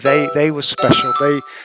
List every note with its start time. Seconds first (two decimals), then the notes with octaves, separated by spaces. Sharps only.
0.05 G4 B4 E5 G5 E6
0.78 G4 D5 F#5 E6
0.91 E6
1.02 E6
1.16 D6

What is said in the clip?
They they were special. They